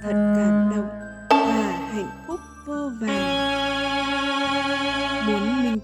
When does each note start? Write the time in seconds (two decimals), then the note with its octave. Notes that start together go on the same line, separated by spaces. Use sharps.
0.03 G#3
1.31 C#4 A5
3.07 C#4 G#5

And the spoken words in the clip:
thật cảm động và hạnh phúc vô vàn. Muốn minh